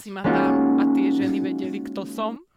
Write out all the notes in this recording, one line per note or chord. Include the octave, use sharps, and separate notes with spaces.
G#3 A#3 C#4 D#4 F4 F#4